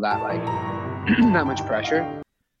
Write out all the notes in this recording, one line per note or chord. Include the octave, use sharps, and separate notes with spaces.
A2 A5
A#1
G1 A#5
G1
C3
D2
G1 A5
A5
D#3
G5
A1 G5
A1 D#5
F5
D3 G5